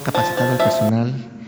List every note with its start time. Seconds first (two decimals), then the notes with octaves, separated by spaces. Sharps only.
0.15 F3
0.37 F3
0.60 F3 E5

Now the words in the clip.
capacitado al personal,